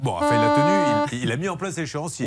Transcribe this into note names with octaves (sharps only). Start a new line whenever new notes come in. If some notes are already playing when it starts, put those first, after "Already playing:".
D4